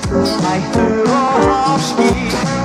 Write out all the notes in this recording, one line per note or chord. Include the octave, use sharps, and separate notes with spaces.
G3 A#3 C#4
D#3
F#3 A#3 C#4
B3
D4 G4 A#4
D#3
G3 A#3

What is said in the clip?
Hættur og háski